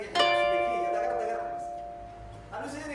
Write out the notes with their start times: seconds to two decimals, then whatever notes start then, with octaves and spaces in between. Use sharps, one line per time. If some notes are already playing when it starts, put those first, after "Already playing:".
0.15 F4 D5